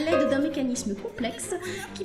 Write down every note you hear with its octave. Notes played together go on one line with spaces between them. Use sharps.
C5 C#5 D#5